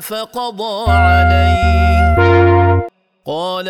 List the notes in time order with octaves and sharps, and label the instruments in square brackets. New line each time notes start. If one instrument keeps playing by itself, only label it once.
[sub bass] E2 [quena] F5
[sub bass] D#2
[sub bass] F#2 [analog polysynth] F4 A#4